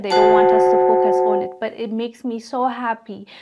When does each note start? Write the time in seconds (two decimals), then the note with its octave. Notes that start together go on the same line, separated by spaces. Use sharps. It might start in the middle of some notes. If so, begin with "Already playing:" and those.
0.10 F#4 C5 F#5 A5